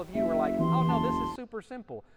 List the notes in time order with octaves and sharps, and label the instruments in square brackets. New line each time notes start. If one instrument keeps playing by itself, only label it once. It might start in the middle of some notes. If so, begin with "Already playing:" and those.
[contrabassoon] F#1 [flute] E5
[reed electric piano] E3 B3 G4 [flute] C6
[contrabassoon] F#1 [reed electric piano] E2 A5